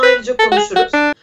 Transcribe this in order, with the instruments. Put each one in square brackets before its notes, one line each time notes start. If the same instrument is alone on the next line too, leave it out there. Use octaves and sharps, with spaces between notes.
[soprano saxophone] B4
A4
F#4
G#4
F#4
D4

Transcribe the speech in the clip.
ayrıca konuşuruz.